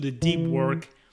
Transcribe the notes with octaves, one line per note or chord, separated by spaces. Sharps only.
E3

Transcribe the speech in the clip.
the deep work